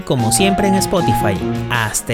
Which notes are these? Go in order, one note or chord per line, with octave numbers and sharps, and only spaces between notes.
A#2 G5
F3 F5
A#2 G#5
F3
A#2 G#5
F3
A#2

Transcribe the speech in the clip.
como siempre en Spotify. Hasta